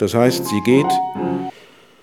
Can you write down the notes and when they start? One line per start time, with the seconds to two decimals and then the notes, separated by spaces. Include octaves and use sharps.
0.22 C#2 C3 F3
0.45 G#5 C6
0.69 F#2 F3 A#5
0.77 C6
0.84 F#5 A#5
1.15 F#2 C#3 F3